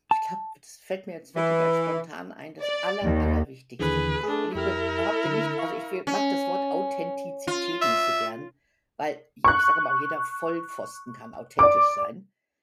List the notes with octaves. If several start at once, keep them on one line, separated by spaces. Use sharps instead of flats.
A5
E3
D5
D#2
D#2 D3 E3 G#4 B4
A3 D4 G#4 D#6
F2 E4 G4 A#4 F6
D3
F5 C#6
C#4
F4
E5
C#6 F#6
D5 D6